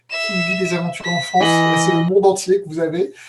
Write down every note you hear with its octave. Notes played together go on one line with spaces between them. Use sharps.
E5 E7
B6
E3 D#5 F#7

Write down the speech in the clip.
qui vit des aventures en France. Là, c'est le monde entier que vous avez.